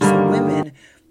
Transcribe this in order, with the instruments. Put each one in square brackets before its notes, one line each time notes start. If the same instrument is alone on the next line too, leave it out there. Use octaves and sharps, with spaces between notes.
[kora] G2 D3 G3 A#3 [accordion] D#3